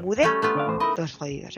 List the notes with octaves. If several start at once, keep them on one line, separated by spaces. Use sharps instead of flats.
G3 A3 C#4
A3 B3 F4
D3 D5 F5
A2 E3 C5
D#4 E4 A#4 D#5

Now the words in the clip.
me mude, todos jodidos.